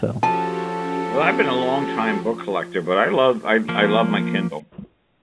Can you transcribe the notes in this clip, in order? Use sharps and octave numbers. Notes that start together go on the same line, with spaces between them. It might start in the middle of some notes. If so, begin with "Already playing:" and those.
F3 C#4 F#4 G4 A4 A5
F3 A#3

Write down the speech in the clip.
So Well, I've been a long time book collector, but I love I I love my Kindle.